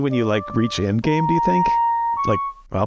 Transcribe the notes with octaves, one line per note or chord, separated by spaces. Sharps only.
D5
A#5
C#6